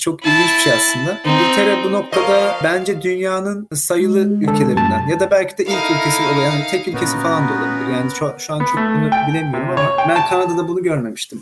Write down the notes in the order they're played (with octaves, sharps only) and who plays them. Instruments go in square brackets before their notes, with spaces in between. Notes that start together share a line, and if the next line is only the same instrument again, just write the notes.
[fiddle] E4 A5
C4 D#4
[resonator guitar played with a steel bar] F3 A#4 [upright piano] C5 C#5 C#6 [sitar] D#5 [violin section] F5
[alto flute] G#3
[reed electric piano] D3 A4
F#2 G3 A5
[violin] D#4 F5 [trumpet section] E4 A4 A#4
[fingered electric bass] A#2 [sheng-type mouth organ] B3 A#4 [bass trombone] C#4 [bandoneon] D#4 F#4 B4
[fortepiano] B3
A3
G5
C3
C#5
G5
A5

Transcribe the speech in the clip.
Çok ilginç bir şey aslında. İngiltere bu noktada bence dünyanın sayılı ülkelerinden ya da belki de ilk ülkesi oluyor. Yani tek ülkesi falan da olabilir. Yani şu, şu an çok bunu bilemiyorum ama ben Kanada'da bunu görmemiştim.